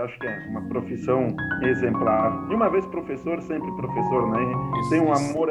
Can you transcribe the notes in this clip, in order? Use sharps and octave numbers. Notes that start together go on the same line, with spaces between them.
G#6
D#3 A#6
F#2
A#3
A#3
D#3
D#3
F#2 G#6
F#6
F#2
G#6
F#2
F#2 C#6
D#6
D#3
C#6
F#3
C4 C6
C#6
F#3 C6
C4
C4
F#3
C4
F#3 A#5
C#3
A#5
F#3 G#5
A#5
C4 C6
F#3 C#6
C#3 C#6
A#2 C6
A#2
F3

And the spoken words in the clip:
acho que é uma profissão exemplar. E uma vez professor, sempre professor, né? Isso, Tem um isso. amor